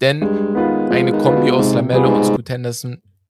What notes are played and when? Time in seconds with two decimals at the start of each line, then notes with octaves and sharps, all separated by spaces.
0.21 G2 G#3
0.55 D#3 B3 F4 B4
0.90 F3 G#3
1.13 D#3
1.24 B3 F4 B4
1.36 B2
1.58 G#2 C3
1.92 G3 B3 F4 G#4
2.05 G#2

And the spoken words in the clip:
Denn eine Kombi aus Lamello und Scoot Henderson